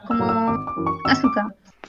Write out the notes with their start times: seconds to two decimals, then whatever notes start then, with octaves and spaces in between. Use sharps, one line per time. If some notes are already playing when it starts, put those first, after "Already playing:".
0.11 E6
0.19 A2 F#3
0.29 E6
0.48 G#1 D6
0.67 D6
0.76 F#2 E3
0.86 C#6
1.05 G#1 E6
1.24 D6